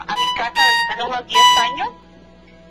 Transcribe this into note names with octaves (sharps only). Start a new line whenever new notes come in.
B5
A#5
B5